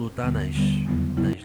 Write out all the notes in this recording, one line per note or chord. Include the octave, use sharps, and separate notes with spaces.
D#2 D3 G3 B3
D#2 D3 G3 B3
E2 C#3 F#3 B3 E4
C#3 F#3 B3 E4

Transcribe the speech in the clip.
lutar nas nas